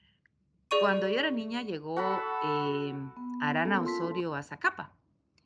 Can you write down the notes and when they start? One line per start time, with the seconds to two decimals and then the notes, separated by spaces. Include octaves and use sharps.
0.71 G#4 D5 C#6 D#7
1.96 F#4 A4 F#5 B5
3.17 B3
3.65 A#3 C#4 A4
3.85 F4 C6 B6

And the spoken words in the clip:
Cuando yo era niña llegó eh, Arana Osorio a Zacapa.